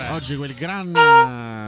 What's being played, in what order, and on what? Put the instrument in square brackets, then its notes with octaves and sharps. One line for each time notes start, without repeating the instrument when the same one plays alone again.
[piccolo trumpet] A#4 [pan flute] A#5